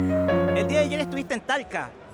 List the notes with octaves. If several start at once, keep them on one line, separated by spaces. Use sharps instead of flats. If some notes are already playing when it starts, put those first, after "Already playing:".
Already playing: F#2
D#5
F3 C#5
C#5